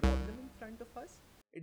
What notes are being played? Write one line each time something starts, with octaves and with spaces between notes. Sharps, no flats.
C2